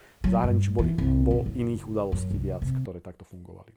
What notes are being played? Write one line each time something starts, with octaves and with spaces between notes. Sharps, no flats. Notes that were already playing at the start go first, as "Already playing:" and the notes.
F#3
G2
E3
C2
A#1
F#1
F#2
C2
C3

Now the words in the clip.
V zahraničí boli, bolo iných udalostí viac, ktoré takto fungovali.